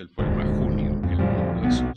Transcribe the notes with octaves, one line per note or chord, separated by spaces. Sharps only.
D#1 D2 G#2
F2
D2 A2 F3 G3
B1 B3